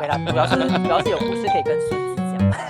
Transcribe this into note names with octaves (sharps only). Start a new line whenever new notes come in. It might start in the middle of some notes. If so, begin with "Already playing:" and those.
E3
B2
C4
F#3
F#4
B4
A#3
G5
A#4
F#4
F#3
G2